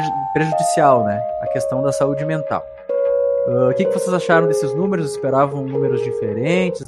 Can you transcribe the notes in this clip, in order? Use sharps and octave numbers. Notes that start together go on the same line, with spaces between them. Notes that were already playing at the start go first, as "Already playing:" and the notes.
Already playing: G5 A5
D#5 F5
C#5 D#5
B4 C#5
A#4 C5
G#4
A4
G#4 A#4
A4 B4
A#4 C5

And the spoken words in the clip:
prejudicial, né? A questão da saúde mental. Uh, o que, que vocês acharam desses números? Esperavam números diferentes?